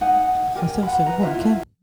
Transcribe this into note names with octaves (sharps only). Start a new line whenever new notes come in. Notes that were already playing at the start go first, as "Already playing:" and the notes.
D#4 F#5 G#5
G4 A#4 D5 G#5
F#5 B5
B4 D#5 A#5
E4 F4 G#4 E5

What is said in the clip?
חוסר פרגון, כן,